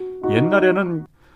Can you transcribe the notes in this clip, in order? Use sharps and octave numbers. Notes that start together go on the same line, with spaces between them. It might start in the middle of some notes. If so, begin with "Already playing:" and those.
Already playing: F#4
D#4 F#4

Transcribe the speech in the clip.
옛날에는